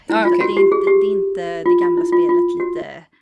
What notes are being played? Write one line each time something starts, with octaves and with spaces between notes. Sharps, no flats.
E4
F4
F#4
G4
G#4
G4
F4
F4
E4
F4
F4
F#4